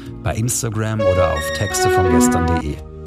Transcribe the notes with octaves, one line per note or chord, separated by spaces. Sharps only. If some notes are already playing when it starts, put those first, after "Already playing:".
C#5
A#6
F#4
B3